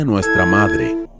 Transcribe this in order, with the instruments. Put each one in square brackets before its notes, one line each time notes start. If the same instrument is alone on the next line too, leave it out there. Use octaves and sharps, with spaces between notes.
[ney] E4 [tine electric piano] A4 [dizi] G#6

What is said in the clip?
a nuestra madre